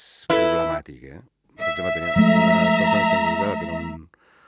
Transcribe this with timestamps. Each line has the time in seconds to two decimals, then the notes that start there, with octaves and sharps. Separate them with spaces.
0.30 E4 A4 B4
1.60 E5
2.16 F3 G#3 A3 A#5